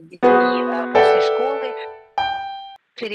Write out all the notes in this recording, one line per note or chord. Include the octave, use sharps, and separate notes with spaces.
B3 F#4 G#4 B4 C5
A4 B4 D5 E5 F#5 G5
G5